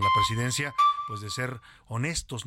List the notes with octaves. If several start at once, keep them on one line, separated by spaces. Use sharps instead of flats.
C6
D6